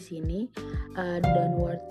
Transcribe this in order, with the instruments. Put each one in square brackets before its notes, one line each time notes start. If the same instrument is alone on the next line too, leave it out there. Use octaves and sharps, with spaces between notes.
[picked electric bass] C#3 E3 F#3 [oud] F5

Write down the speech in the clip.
sini uh, downward